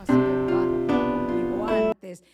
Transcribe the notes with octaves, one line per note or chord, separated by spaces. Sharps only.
C3 C4 D4
F4
B3 D4
F4
A3 E4